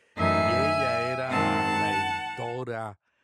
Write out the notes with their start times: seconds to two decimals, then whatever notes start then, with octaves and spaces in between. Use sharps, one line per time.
0.17 F#2 E3 A3 D#4 E5 G#5
1.29 F#2 D#3 G#3 C4 F#5 A5